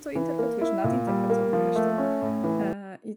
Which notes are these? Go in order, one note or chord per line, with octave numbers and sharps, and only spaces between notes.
E3
A#3
E4
A#2
G3
A#3
F3
A3
C#4
A2
E3